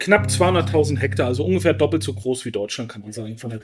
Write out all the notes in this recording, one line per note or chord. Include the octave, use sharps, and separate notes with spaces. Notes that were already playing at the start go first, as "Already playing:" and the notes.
G2 C3